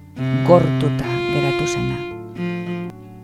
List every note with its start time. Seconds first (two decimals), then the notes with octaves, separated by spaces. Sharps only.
0.18 C3
1.07 F4
2.36 F3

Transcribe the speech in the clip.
gortuta geratu zena.